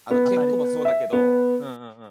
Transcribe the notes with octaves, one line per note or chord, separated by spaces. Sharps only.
B3
E5
B3